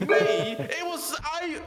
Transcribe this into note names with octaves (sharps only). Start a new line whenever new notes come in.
G#4 A4 D5 E5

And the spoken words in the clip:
me, it was I.